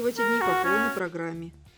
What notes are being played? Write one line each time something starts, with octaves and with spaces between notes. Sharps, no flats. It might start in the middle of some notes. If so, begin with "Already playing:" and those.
A#4
F#4
C#4